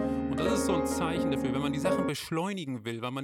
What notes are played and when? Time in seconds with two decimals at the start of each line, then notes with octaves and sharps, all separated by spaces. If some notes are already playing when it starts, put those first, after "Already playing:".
Already playing: D#2 C#3 G#3 C4 C5 D#5
0.38 D#5
0.45 D#2 C#3 G#3 C4 A#4 C#5
0.69 G#4 C5
0.91 A#4
1.15 D#2 C#3 G#3 C4 G#4 C5
1.84 C#3 G#3 C4 A#4 C#5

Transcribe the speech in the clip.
Und das ist so ein Zeichen dafür, wenn man die Sachen beschleunigen will, weil man